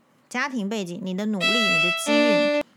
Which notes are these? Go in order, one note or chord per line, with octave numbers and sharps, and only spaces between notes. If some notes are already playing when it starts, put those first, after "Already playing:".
E5
D4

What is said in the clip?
家庭背景、你的努力、你的机运，